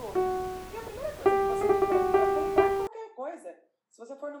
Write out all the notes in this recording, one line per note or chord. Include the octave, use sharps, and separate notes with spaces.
F#4
G4
G#4
G4
G4
F#4
G4
G4